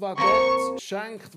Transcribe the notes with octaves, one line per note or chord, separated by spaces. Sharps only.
F2 F3 A#3 C#6